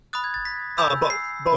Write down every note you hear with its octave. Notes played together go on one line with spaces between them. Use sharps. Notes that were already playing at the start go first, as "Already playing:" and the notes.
B5 D#6 F#6 A6
G#6
A6
B6
G#5 B5 E6 G6
C7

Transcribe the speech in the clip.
Uh, both, both.